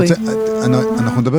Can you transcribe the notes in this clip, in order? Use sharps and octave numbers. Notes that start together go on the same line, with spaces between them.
A3
B3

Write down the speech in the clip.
רוצה, אנחנו נדבר